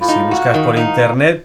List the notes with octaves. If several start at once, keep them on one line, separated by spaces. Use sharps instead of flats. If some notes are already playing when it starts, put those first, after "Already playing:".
Already playing: A2 F4
D#4
F#4
D#3
D#4